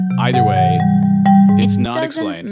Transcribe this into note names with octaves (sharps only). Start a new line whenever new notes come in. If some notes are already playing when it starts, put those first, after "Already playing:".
Already playing: F#3
C3
G#2 F#5
E3 F#5
G3
G3
G3 G5
G#2